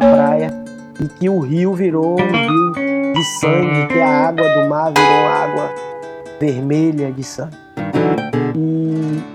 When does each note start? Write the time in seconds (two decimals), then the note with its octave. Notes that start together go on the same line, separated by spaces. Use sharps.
0.01 A#3 C#5
2.19 G3
2.34 A#3
2.48 D#6
2.77 C#4
3.16 B5
3.43 D3
3.63 D3
3.90 C4
4.38 D#5
4.96 G#4 B4 F#5 G#5
7.77 G2 D#3
7.93 D3 E3 F#3 D#4 F#4
8.13 D2 G5
8.33 B2 D3 G#4